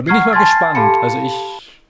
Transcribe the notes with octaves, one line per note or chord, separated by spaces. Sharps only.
F#5 A#5 C#6 F6 G#6 C7
G#5 A5 C6 F6 G#6 A6
G4 A4 F5 A5 B5 C#7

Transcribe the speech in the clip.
bin ich mal gespannt. Also ich